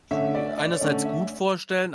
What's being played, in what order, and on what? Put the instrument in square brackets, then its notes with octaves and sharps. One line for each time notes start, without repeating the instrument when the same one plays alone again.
[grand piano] D3 A3 C#4 E5
D5
D5
C#5
D3 A3 C#4 D5
E5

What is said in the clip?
einerseits gut vorstellen,